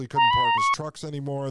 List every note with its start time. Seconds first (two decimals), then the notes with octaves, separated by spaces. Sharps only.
0.16 A#5
0.31 B5
0.45 A#5
0.58 C#6